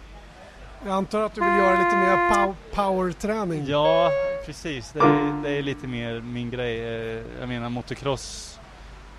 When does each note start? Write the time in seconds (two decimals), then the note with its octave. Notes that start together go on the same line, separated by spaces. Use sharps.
1.41 F4
3.85 C#5
5.00 D3 F4 A#4 D6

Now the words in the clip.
Jag antar att du vill göra lite mer pow, powerträning? Ja, precis. Det är, det är lite mer min grej. Eh, jag menar motocross,